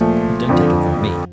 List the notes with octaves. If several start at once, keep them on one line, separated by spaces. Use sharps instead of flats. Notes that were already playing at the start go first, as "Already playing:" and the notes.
Already playing: A#2 F3 A3
F2 D3 F3